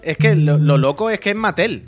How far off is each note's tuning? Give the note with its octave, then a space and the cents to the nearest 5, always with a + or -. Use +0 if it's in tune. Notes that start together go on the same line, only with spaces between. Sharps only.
D#3 -45